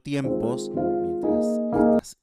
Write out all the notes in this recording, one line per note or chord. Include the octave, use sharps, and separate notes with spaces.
D#3 G#3 C4 F4 C5
D#3 G#3 C4 F4 C5
A#3 D#4 G#4 D#5
A#3 D#4 G#4 D#5